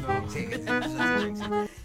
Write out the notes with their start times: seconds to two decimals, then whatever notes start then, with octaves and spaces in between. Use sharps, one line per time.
0.08 G#2 G4
0.23 G#2
0.39 A#3
0.54 D#4
0.69 B3 D#4 B4
0.84 D#4
0.99 E3 B3 B4
1.14 G#3
1.29 G#3
1.45 G#3
1.51 G#4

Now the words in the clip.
No. Sí, entonces así ya existe.